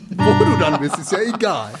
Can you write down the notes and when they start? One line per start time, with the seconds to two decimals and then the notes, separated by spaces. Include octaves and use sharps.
0.19 G2 B2 G3 D4 A#5